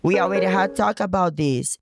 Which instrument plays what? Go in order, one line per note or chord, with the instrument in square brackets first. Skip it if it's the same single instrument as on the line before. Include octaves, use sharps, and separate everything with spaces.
[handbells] C#4 B4
G#4 A#4 C#5
C#4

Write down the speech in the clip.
We already had talked about this.